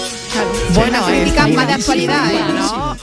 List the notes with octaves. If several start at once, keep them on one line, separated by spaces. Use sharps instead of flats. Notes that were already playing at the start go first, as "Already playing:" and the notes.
Already playing: F#4 A#4
B4
F#4 A#4
E4 G#4
F#4
E4
D#4
C#4 E4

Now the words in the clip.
Claro. Bueno, está más de actualidad. ¿eh?